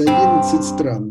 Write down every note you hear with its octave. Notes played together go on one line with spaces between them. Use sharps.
G2 C4